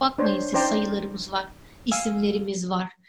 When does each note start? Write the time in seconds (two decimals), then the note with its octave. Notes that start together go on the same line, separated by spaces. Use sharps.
0.18 D4 C5 C#5
0.53 C#4 D#4 C5 D5 G5 A#5
1.92 F5 G#5 E6